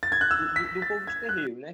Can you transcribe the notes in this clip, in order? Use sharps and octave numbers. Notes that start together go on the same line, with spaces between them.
A6
G#6
F#6
E6
B6
A6
G#6
F#6